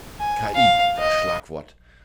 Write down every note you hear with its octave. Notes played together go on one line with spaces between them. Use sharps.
G#5
F5
D#5